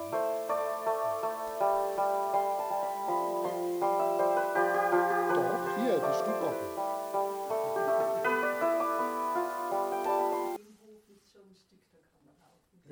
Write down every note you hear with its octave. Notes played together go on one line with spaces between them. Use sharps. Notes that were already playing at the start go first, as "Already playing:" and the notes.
Already playing: E4 D5
A3 C5
A3 D5
A3
A3
G3
G3
G3 C6
A5
G3
B5
F3 B5
F3 C6
G3 C6
E5
G3 C5
B4
F3 G4
G4
F3 F4
G4
F3 B4
F3 C5
A3 D5
D5
C5
E4
B4
G3
G3
A3 A4
G4
A3
A4
B3 B4
D5
E4 E5
D6
B3
F4
G3
G5
G3 A5
B5
C6